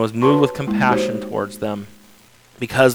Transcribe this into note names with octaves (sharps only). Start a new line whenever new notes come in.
F#4 B4 C#5 A5 C6 C#6
G#3 A#3 E4
D#4 F#4 G4 C5 C#5